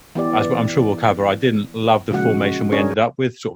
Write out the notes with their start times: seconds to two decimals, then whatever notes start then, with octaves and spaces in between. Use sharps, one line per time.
0.15 E3 B3 G4 D5
2.10 A#2 C#3 F3 G#3 F#4 F#5
2.72 C#4 D4 G#4 A#4 C#5 D#5